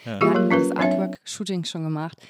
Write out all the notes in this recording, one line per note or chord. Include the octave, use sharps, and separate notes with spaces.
G3 A#3 F4 G4 G#4
F#3 A#3 A#4
C#4 F4 A#4 B4
F#3 C4 D4 C#5 E5
E5